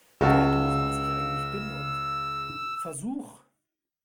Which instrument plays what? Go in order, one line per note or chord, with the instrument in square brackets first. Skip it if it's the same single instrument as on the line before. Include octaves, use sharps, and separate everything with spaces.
[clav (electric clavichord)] C#2 F#4 A5 [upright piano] C#3 [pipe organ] E6